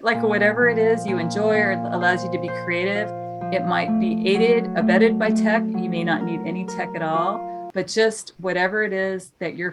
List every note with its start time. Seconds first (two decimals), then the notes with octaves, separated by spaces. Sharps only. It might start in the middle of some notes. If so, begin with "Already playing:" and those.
0.14 A#2
0.61 F3
1.08 A#2
1.54 A#2
2.01 C5
2.48 C5
2.95 F4
3.41 F3
3.88 A3
4.34 F#3
4.81 A3
5.28 A3
5.74 F#3
6.21 A#4
6.68 A#4
7.15 F4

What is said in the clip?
Like whatever it is you enjoy or allows you to be creative, it might be aided, abetted by tech. You may not need any tech at all, but just whatever it is that your